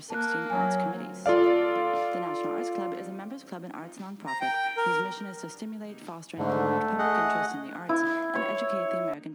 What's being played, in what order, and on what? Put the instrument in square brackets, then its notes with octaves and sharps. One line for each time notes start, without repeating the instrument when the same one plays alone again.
[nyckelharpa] A#3 [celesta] A5 F#6
[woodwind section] F#3 [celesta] G#5
[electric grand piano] F4 A4 D5 F5
[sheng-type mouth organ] A#5
G5
A#4
[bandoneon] G#2 D3 [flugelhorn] A3
[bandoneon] G#4 D#5 F#5
[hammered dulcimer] E4
C#5